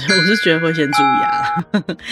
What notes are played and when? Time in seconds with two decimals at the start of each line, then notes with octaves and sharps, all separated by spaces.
0.08 F6 F#6 G#6 C7 D7
0.93 G#5 E6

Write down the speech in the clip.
我是觉得会先蛀牙了。